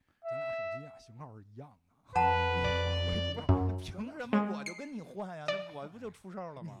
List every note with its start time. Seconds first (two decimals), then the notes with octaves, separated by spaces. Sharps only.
0.25 E5
2.16 F2 B4 F#5 A5 A#5
2.65 D5
3.49 F#2
4.33 G#3
4.66 C7
5.48 D5